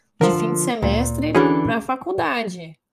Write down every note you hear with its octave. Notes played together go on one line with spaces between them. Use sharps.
D3 F3 A#4
D2 A#2
D3 E3 C#4 D4 F#4 G#4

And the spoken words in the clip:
de fim de semestre para a faculdade.